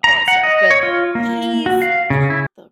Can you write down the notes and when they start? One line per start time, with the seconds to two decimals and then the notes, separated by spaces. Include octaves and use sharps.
0.04 A#5
0.28 F#5
0.43 D#5
0.70 C#5
0.83 F4
1.15 A#3
1.66 F#4
1.82 F5
2.10 C#3
2.30 E4